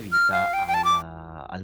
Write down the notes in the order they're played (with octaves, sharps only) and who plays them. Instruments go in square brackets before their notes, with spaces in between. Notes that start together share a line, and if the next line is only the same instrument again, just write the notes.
[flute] F6
F5
G5
G5
A5
D6